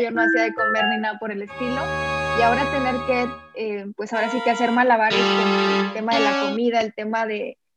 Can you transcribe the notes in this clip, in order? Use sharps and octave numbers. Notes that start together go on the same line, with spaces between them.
E4 G6 A6
A5
C5 E6 A6
F#5 G#5 G#6 F7
D#2 C#5 G#5 C#6 D#6
A#4 F5 B5
G3 F4 G#4 A4
C#4 D5 F#5 A5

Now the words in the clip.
yo no hacía de comer ni nada por el estilo. Y ahora tener que eh, pues ahora sí que hacer malabares con el tema de la comida, el tema de,